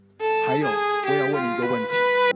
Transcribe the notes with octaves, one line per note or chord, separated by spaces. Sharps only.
A4
G#4
G4
F4
B4
B4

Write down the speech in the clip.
还有我也要问你一个问题，